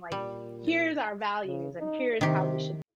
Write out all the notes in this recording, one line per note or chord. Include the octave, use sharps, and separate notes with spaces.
A#2 G3
C#3
D#4
C3 D#3 G4